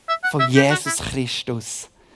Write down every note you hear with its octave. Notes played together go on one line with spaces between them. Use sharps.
E5
F#5
E5
G4
F#4
E4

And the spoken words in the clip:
von Jesus Christus.